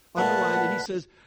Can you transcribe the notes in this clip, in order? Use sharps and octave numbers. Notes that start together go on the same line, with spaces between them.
A#2 G#3 A3 B4 F#5 A5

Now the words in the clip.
Underline it. He says,